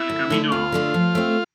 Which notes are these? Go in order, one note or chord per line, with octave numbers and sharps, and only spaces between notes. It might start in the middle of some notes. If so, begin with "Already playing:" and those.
Already playing: E4
D2
D3 A3 D4
D2 F4
D3 A3 D4
F3
A3 C4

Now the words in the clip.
el camino